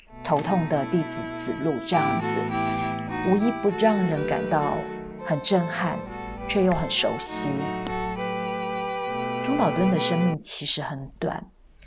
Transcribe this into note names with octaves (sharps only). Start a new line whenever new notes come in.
B2 A3
D#4
E4
A2 E3 B3 E4 G4
F#4 A4
E4 G4
E4
D#4 F#4
E4 G4
D#3 F#3 A3 F#4 A4
G4 B4
F#4 A4
A4 C5
A2 G3 B3 A4 C5
A4 C5
F#4 A4
G4 B4
A4 C5
F#4 A4
A2 F#3 A3 D#4 F#4
D#4 F#4
F#4 A4
G4 B4
B2 A3
G4 B4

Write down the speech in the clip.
头痛的弟子子路这样子，无一不让人感到很震撼，却又很熟悉。中岛敦的生命其实很短，